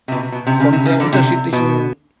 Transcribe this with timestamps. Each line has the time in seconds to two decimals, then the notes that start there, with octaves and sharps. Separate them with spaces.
0.08 C3
0.12 B2
0.32 B2
0.47 C3
0.60 C#3
0.73 C3
0.85 C#3
1.00 D3
1.13 C3
1.53 B2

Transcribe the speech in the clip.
von sehr unterschiedlichen